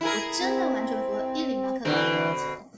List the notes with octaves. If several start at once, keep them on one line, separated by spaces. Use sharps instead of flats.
E4 G#4 A#4
C4
B2 D3 E3 C4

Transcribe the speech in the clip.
我真的完全符合一零八课纲的要求，